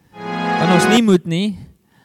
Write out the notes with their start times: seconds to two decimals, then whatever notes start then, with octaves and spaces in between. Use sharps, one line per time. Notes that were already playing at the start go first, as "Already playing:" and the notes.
0.12 A2 F3 G#3 B3 G#4 G#5
0.43 F#4 F#5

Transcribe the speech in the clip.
van ons nie moet nie